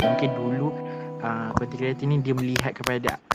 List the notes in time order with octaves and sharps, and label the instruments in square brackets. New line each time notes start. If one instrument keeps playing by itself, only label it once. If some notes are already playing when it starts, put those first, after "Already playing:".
[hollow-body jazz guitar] D#3 B3 C#4 E5 G5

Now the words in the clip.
Mungkin dulu uh, content creator ni dia melihat kepada